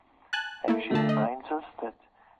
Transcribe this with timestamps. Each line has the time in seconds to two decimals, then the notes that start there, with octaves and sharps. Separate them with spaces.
0.33 G#5 A5 F#6
0.68 A3 A#3 E4
0.91 A#1 D#2 D3 A3 A5
1.09 D#5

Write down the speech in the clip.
And she reminds us that